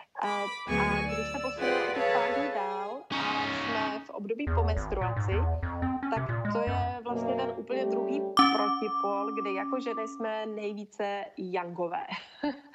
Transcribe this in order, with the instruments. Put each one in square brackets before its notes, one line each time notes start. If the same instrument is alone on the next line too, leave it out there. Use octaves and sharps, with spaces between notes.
[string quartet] B5 D6
D2 F#3 B3 G#4 G#5 C#6
D5 E6
F4 G4 G#4 B4 D5 F#5
G#4 A4 B4 C#5 F5 A5
G#4
[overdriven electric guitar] C#4 D#4
[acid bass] E2
G#1
A#2
G#2
E2
F2
C4
C#4
C3
A#2
G#3
F#2
[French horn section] F#2 B2 A#3
G3 A3 C#4 G4
[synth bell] C#4 D6